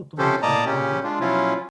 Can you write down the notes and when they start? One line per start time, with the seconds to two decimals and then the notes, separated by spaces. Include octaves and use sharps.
0.18 C3 F3 C#4 G4 A4 C5
0.42 A2 A#3 D5 D#5 A5 A#5
0.66 A#2 C#3 C#4 G4
1.04 G#3 D4 F4
1.20 F3 F#3 C#4 E4 F4